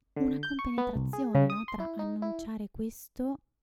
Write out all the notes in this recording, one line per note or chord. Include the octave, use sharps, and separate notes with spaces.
D3
G6
C#6
B3
C2
G#4
C#3
D#6
C6
E4
D#4
E4